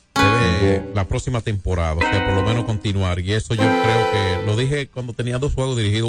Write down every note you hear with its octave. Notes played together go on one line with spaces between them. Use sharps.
C#4 B4
F2 A2
G2
C4 D#4 B4 C5 F#5
F3 C4 A4 B4 C5 G5 B5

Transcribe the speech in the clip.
debe la próxima temporada, o sea, por lo menos continuar. Y eso yo creo que lo dije cuando tenía dos juegos dirigidos.